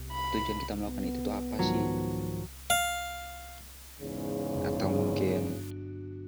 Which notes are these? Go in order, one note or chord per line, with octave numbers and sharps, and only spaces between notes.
B5
B3
G#2 D#3 F3 F#3
F5
E2 G#2 C#3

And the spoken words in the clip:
tujuan kita melakukan itu tuh apa sih? Atau mungkin